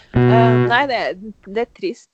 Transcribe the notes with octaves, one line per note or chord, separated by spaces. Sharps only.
B2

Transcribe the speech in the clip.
Eh, nei, det, det er trist.